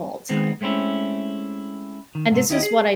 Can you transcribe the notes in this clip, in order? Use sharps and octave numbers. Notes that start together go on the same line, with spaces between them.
D#3 G#3 B3 C4
G#3 A3 C4 C#4 E4
D#3
G#2 C3
D#2 D#4 E4 G4 D#5
G#4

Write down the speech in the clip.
all time. And this is what I